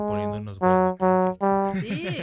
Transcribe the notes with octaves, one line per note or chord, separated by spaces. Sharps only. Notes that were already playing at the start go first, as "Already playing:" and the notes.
Already playing: G#3
F#3
F#3
G3